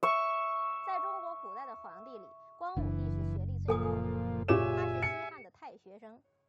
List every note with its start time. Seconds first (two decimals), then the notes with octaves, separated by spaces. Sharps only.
0.03 E5 C#6
2.77 F#1 E3 D4
3.68 A#2 F3 A#3 A4 G#5 D#6
4.48 A#2 G4 G#4 C#5 E5 G#5 E7
5.03 C#7